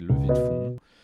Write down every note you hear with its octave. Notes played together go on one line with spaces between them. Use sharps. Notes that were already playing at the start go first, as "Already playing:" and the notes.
C#2
B2 B4 D#5
B2